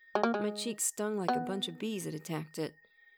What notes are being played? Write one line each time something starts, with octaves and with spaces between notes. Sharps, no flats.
G#3
A#3
G#3
B3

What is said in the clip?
My cheeks stung like a bunch of bees had attacked it.